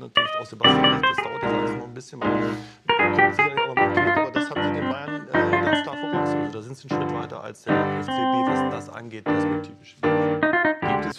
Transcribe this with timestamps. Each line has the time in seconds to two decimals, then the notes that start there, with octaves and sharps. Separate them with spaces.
0.17 D5
0.25 D#5
0.64 D2 C3 D#3 G3 C4 D5
0.84 D5
1.03 C5
1.18 G#4
1.23 A#4
1.42 C2 A#2 G#3 D#4
2.22 C2 A#2 G#3 D#4
2.89 A#4
2.99 G1 G2 F3 G#4
3.19 G4
3.39 G#4
3.57 A#4
3.77 G1 G2 F3 G4
3.97 F4
4.07 F4
4.17 D#4
4.36 D4
4.56 G1 G2 F3 D4
4.82 C4
5.08 D4
5.34 G1 G2 F3 D#4
5.53 F4
5.67 D#4
5.73 D4
5.93 D4
6.13 G2 D3 F3
6.90 G2 D3 F3
7.69 G2 D3 G3 D4 D#4
8.08 C4
8.47 G2 D3 G3 D4
9.26 G2 D#3 A#3 D4
10.03 G2 D#3 A#3 D4
10.43 D#4
10.53 F4
10.65 D#4
10.82 D2 D3 G#3 G4